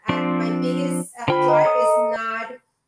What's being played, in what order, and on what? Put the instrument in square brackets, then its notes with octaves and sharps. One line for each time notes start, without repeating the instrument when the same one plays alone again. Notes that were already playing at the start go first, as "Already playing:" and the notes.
[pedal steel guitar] F3 C4 D4
[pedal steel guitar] D3 G5 B5 [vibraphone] F4 C5
[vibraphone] D#5 A#5
[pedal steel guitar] A4 D#6